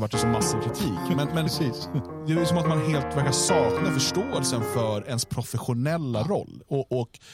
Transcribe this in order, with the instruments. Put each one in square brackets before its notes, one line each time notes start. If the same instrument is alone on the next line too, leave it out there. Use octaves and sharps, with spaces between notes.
[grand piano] D#2 G#4
D3 F3
C2
C3 F3
D#2
D3 F3
F2
D#3
D#2 C5
D#3
D#2
D3 F3
F2 A#4
C3 D#3
F2
C3 F3
G2 G#4
G4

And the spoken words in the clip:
var så massiv kritik. Men, men det är som att man helt verkar sakna förståelsen för ens professionella ja. roll. Och, och,